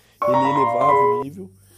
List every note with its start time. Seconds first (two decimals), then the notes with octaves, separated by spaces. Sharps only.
0.22 D5 C#6
0.34 A#5
0.44 F5 B5
0.56 C6
0.66 F5
0.81 C6
0.89 G#4 B5